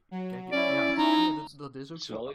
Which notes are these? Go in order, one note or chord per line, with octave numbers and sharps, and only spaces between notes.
F#3
C#4 E4 D5
D#4